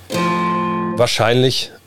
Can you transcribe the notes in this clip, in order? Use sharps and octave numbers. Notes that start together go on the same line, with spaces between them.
F2 A2 F3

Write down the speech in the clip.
wahrscheinlich,